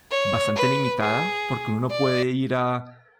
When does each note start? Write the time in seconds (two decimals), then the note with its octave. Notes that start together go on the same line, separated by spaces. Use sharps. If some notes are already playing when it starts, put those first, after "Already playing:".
0.11 C#5
0.56 B4
1.01 G#4
1.91 D5